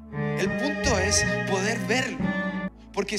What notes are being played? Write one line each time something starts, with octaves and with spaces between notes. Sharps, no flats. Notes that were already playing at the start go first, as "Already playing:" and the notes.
D3 G#3
G3 G#4 D#5
C2 F2 D#3
B2 F#3
C4
D#3 F#3 G3 D4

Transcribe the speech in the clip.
El punto es poder verlo, Porque